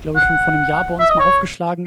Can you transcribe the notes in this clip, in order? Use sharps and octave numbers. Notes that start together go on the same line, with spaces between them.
F#5
E5
D#5
C#5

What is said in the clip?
glaube ich, schon vor einem Jahr bei uns mal aufgeschlagen